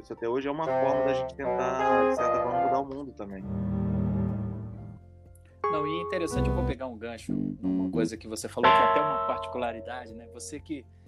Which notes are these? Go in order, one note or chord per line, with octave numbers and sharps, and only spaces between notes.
C3
B2 F#3
C4 G#4
G2 A#2 F3 D#5
F5
D#2 A2 G3
G#4 C#6
C2 B3
G1
F#2
E2
A#4 C#5 E5 A5 C6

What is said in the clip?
isso até hoje, é uma forma da gente tentar, de certa forma, mudar o mundo também. Não, e é interessante, eu vou pegar um gancho numa coisa que você falou, que é até uma particularidade, né? Você que